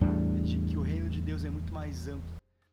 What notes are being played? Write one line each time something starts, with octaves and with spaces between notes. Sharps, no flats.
E2 A2 G3 D4